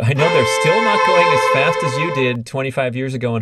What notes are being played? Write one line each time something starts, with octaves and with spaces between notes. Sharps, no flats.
A4 C5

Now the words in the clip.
I know they're still not going as fast as you did 25 years ago in